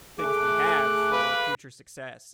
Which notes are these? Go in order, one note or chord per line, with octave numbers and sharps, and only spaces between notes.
A3 G#4 D6 F#6
B4 F5